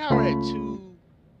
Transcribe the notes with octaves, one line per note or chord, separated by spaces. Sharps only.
C#2 A3 C#4 F4 B5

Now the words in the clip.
Howard had two